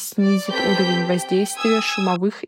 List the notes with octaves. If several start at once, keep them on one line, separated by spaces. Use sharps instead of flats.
D5
C4 G4 A4 B4 G6 B6
G5
G#5 D#6 E6 G#6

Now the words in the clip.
снизит уровень воздействия шумовых